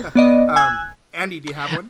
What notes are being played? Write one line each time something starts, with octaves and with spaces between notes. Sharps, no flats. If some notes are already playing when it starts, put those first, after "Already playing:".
B3 D5 D#5
G#5 E6 F#6 G#6